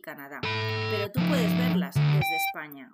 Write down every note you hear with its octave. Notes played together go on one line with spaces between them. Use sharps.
A4 B5
F3 D#4
D2
G5